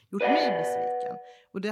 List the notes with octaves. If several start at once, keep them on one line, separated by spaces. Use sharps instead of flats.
B4 D5 D#5 F#5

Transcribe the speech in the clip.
gjort mig besviken. Och det